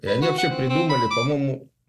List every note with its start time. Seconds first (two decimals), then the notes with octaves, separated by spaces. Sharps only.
0.07 B4
0.22 F#4
0.38 F#5
0.51 C4
0.69 C4
0.90 B5
1.11 D6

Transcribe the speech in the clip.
И они вообще придумали, по-моему,